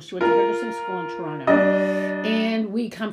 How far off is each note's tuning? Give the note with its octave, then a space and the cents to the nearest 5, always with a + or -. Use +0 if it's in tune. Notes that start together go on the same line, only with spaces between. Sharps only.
F4 -15 A#4 +0
G3 -45 D4 +0 D#5 +0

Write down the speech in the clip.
She went to hairdressing school in Toronto and we come